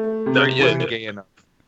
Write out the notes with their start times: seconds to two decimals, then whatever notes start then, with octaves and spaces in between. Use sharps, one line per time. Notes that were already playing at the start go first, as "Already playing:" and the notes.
Already playing: A3
0.26 C3
0.60 E3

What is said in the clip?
now, Drake yeah, wasn't gay enough.